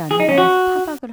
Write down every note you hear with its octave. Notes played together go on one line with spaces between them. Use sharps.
G#4
D#4
C#4
F#4